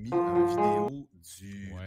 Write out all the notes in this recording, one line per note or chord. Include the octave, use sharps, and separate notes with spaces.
F3
F3
G#3